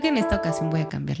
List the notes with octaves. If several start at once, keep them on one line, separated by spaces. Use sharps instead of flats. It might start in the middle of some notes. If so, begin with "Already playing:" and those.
Already playing: A3 D4
E4
G3